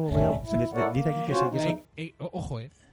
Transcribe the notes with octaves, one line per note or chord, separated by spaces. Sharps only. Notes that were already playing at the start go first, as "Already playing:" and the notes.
G3 A3 C#4
E4
E4 A4 A#4 C#5 D5 F#5
A#3
C#4 F4 F#4 C5 C#5
E2 D#4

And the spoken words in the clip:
ya- de- de- dice aquí que, se, que La eso- in- eh, ojo, eh,